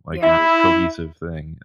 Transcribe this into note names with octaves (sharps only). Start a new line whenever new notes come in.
E4